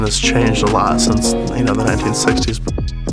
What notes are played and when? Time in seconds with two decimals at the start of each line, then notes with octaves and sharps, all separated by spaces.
0.23 C3 A#3
0.40 G#3 C4
0.57 D#3
0.74 F4 G#4
0.91 A#2 D#4 F#4
1.24 F3 A#3 C#4
1.58 C3
1.79 F#4 A#4
1.92 D#3
2.02 G#4 C5
2.24 C3 F#4 A#4